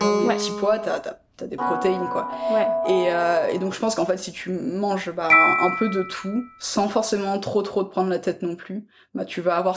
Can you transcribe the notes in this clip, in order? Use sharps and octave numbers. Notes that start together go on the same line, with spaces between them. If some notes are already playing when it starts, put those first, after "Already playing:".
G#3
B3 C#4 A#4 B4
E5 G5
G#4 G5
A#4
E6 B6 D7